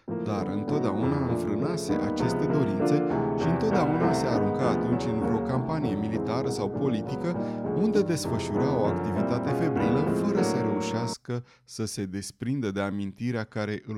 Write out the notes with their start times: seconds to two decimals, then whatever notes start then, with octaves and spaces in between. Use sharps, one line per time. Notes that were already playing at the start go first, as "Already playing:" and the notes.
0.08 A2 F3 A#3
0.37 D3 G3 B3
0.67 A2 F#3 B3 D#4 F#4
0.98 F2 C#3 E3
1.28 A#2 F3 A3 D4 F4
1.59 C#3 F3 A3
1.89 D#2 D#3 G3 B3 D#4
2.19 C#2 C3 F3 G#3 B3
2.49 C3 F3 A#3
2.79 D3 F3 A#3 D4 F4
3.10 D2 C3 E3 G#3
3.40 E2 C3 E3
3.70 C2 B2 G3 B3
4.00 C2 C3 E3 A3 C4
4.31 G#2 D#3 G#3 B3 D#4
4.61 D2 C3 F3 G#3 B3
4.91 E2 C#3 F#3
5.22 D#2 C#3 F#3 A#3
5.53 D2 C3 E3
5.82 F2 D3 F#3
6.13 G#2 E3 G#3 C4
6.43 C2 B2 G#3
6.73 C2 A#2 F3 A3 D4
7.03 C#2 C#3 F#3 B3
7.34 A#2 G3 A#3 D#4
7.64 D2 C#3 F3 G#3
7.94 G2 D#3 G3
8.24 F2 C3 E3 G#3
8.54 E2 C3 E3 G#3 B3
8.85 F#2 D3 F3
9.16 A#2 G3 C4 E4
9.46 B2 G#3 C#4 F4
9.76 D#2 C#3 E3 G3 B3
10.06 A2 F3 G#3 C4
10.36 A2 F#3 A#3 D4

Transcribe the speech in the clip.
dar întotdeauna înfrânase aceste dorințe și întotdeauna se arunca atunci în vreo campanie militară sau politică unde desfășura o activitate febrilă fără să reușească să se desprindă de amintirea care îl